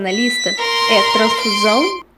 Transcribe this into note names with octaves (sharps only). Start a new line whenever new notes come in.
B6
A#4 C6
C6 D7